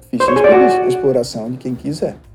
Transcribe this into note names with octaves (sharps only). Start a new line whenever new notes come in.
C5
C#5
G#4
D5
F#4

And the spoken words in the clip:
phishing expedition, a exploração de quem quiser.